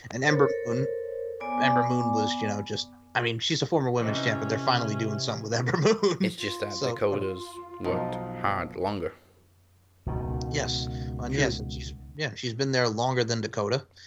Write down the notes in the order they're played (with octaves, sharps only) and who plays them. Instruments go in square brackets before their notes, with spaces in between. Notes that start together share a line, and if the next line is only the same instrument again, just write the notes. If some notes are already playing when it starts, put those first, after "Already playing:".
[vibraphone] A4 A#4 C5 C#5
B3 D5 G#5 B5 D6
[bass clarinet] C3 [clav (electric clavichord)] E3 C4 D#4 [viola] C#4
[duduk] F4
[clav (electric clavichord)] B1 F3 D#4
[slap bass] C#2 B2 D#3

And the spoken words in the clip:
And Ember Moon, Ember Moon was, you know, just, I mean, she's a former women's champ, but they're finally doing something with Ember Moon. It's just that So, Dakota's worked hard longer. Yes, and True. yes, and she's yeah, she's been there longer than Dakota.